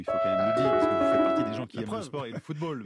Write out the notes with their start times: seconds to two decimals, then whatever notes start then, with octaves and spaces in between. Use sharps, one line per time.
0.08 C#5 E5
0.32 D#5
0.57 F#4
0.65 G#4
0.73 F#4
0.82 E4
1.00 C#4
1.12 F#4
1.19 E4
1.37 E4